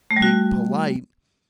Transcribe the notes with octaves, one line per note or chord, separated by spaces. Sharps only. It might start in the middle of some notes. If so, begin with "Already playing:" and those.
A3
G3
F#4